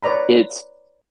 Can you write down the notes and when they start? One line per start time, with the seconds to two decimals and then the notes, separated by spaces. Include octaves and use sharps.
0.03 B4 C#5 D5 A#5 B5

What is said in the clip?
it's